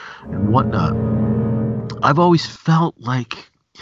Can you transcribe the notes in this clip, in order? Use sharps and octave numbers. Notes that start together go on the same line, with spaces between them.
F1 D#2 A#2 C#3 G#3 A3